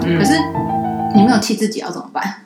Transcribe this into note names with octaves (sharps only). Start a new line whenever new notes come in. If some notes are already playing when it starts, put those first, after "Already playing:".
Already playing: F#2 E3
G5
B5
A2 E3 A5
G5
F#5
G5
A2 E3 G5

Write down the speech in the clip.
嗯、可是你没有气自己要怎么办？